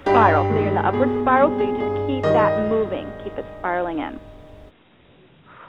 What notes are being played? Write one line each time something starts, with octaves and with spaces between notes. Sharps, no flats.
G2 G4
D#3 G#3
B2 G#4
G#4
G3 C4 G#4
G#4
G2 G#4
D#3 G3 D#5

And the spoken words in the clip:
spiral. So you're in the upward spiral, so you just keep that moving, keep it spiraling in.